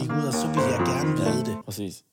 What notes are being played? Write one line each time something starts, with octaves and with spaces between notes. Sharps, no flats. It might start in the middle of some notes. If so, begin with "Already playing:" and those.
Already playing: D#3
A#3
D#2
G1 C5
F2
D#3
A3